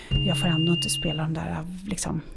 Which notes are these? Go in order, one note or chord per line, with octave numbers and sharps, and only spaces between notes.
C#3 D#4 F7